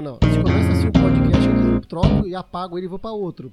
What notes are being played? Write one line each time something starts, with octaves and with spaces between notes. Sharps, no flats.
A#1 D#3
F2 A2 C#3
A#1 D#2 A#3 C4
A#1 A#2 G#3 C4
G1 C#2